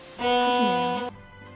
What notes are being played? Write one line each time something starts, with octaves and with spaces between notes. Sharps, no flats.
B3